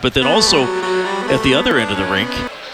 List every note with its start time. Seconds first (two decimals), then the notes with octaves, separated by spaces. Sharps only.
0.22 B3
0.34 A3
0.48 G3
0.60 F#3
0.83 F#3
1.05 G3
1.22 B3
1.28 A3
1.51 B3
1.73 D4
1.96 C#4
2.17 B3